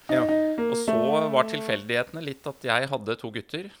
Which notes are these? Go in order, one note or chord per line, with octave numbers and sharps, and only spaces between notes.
D#4
D#4
A#3
A3